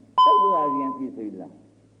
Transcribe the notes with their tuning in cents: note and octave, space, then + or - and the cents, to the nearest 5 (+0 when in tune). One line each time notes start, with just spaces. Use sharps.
B5 +45